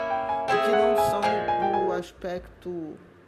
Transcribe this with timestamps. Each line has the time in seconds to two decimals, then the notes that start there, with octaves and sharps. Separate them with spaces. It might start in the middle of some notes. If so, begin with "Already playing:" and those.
Already playing: A#3 C#4 E4
0.10 G5
0.29 G#5
0.48 A3 C4 E4 G#4 G5
0.73 F#5
0.98 G#5
1.23 A#2 F3 G#3 G#5
1.48 G#5
1.62 G5
1.73 G#5